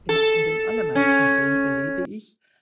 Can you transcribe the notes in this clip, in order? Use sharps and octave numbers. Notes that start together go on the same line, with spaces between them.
A4
C#4